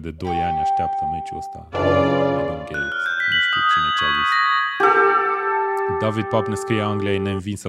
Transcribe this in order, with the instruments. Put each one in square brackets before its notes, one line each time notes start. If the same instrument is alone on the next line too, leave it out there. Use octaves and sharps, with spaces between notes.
[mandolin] G4 G5 C#6
[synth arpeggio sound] F#2 E3 D4 [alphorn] C#3 [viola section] F4 D5
[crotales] F#6
F6
G6
B6
F#7
D#6
G#6
C#6
G#6
A#6
[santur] G4 A4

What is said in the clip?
de 2 ani așteaptă meciul ăsta. I don't get it. Nu știu cine ce a zis. David Pap ne scrie Anglia e neînvinsă